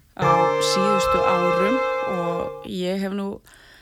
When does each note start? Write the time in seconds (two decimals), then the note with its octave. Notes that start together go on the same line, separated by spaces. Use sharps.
0.22 D3 A#4 C5 G#5 D6 E6 A6 C7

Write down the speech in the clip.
Á síðustu árum og ég hef nú